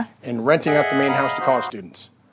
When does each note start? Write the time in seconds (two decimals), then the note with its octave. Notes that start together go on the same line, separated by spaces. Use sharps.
0.67 G#4 D#5 E5 F#5 G#5
1.08 D#5 F5 A#5 B5 D#6
1.41 F#4 C5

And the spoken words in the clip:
and renting out the main house to college students.